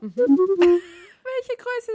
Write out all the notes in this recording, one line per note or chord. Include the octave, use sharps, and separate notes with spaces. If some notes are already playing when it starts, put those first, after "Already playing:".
B4
C#4
F#4
G4
F4